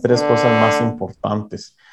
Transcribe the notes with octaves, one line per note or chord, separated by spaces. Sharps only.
D3